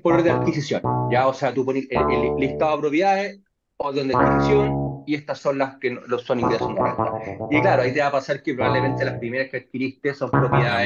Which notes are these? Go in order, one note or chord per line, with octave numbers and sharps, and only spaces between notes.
C#2 C#3
B1 B2
B1 B2
D2 D3
B2
C#2 C#3
B1 B2
B1 B2
B1 B2
A2
A2
G2
A2
B1 B2
A2
B1 B2
C#2 C#3
C#2 C#3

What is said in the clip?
por orden de adquisición, ¿ya? O sea, tú pones el, listado de propiedades, orden de adquisición, y estas son las que no, son ingresos no renta. Y claro, ahí te va a pasar que probablemente las primeras que adquiriste son propiedades...